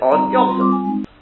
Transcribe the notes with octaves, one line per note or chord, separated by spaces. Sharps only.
G3 C4 D#4 A#5
G3 C4 F4 C6
D6
G#5
G#3 C4 D#4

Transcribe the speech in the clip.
on Yom.